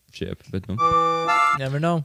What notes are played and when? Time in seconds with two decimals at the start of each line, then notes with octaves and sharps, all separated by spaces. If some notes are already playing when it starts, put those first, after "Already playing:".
0.79 E3 D6
1.28 F5 A5 E6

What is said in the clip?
šie. Bet, nu, Never know.